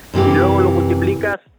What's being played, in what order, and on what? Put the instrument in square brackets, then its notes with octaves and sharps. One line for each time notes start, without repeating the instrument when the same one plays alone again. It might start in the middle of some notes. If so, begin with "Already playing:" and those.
[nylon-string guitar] F#2 C3 E3 G4